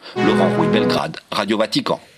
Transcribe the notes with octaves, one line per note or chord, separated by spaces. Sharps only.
B2 G#3 F#4